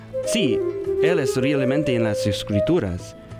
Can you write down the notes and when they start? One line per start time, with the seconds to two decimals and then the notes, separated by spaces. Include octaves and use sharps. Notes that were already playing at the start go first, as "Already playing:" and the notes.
0.13 C5
0.26 D#5
0.38 G4
0.50 G4
0.61 F4
0.86 G4
0.97 G4
1.08 G#4
1.25 G#4
1.41 C5
1.57 D5
1.68 C5
1.80 D5
1.92 C5
2.52 D#5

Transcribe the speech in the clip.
Sí, Él es realmente en las escrituras,